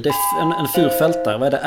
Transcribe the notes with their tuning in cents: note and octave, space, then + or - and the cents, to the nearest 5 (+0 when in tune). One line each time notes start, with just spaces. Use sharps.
G#5 -40 B5 +35
E4 -40 C5 +0 F5 -15